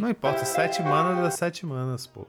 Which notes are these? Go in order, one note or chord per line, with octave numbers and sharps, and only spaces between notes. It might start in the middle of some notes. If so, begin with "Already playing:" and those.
E4 G4 C5 F5
G4 C5 F5
F#4 G4 C5 F5
G4 C5 F5